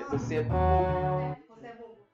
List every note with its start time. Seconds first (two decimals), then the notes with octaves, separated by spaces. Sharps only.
0.13 A#2 A#3 C#4
0.51 D#2 F#3
0.89 D3